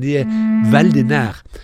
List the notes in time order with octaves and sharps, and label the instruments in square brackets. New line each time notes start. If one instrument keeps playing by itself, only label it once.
[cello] A3